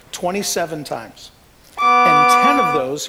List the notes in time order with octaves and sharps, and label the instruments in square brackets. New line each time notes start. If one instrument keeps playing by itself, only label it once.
[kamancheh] B3 D6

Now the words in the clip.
27 times. And 10 of those